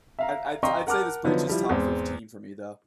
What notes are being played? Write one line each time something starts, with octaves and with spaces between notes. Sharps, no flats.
E5 F5 A#5
D#5 F5 G5 A#5 C6 C#6
A#4 F#5 A5 D6 F6
D3 F3 F#3 B3 D#4
F3 G3 E4
E2 G#2 C4